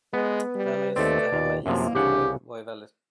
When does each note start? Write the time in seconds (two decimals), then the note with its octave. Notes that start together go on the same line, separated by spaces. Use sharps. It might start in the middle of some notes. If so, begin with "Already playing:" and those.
0.13 G#3 B3 B4
0.55 G3
0.96 D#2 A3 C4 D5
1.32 D#2 A#2
1.66 F#2 C3 E3 F3 A#3
1.95 C2 C#3 D4 G4 F#5